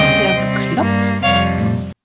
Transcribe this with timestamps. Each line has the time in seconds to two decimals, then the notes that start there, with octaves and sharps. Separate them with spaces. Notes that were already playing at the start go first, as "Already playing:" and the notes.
Already playing: D#2 C#3 G3 C4 D#5 G5
0.34 C3 G3 C4
0.78 G2 G3 A#3
1.23 F2 C3 G3 C#5 F5